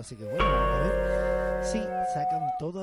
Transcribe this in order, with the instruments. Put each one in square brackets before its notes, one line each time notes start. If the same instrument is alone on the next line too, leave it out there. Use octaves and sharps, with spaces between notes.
[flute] C5
[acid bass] G1 [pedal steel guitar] F#3 A#4 C#6 [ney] D5
[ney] F#5